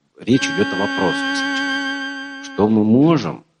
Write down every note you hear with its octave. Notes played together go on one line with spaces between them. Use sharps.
C#4 G6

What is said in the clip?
речь идет о вопросах сейчас. Что мы можем,